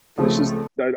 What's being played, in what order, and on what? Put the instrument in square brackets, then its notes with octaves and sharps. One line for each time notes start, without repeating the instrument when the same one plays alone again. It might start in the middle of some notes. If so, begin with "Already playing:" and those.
[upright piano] C#2 C#3 F3 G#3 C4 [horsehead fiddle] A3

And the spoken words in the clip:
This is I,